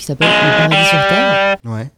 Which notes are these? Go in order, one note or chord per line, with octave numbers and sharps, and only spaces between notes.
B1 G#3
G3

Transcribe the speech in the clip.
qui s'appelle Le paradis sur terre. Ouais.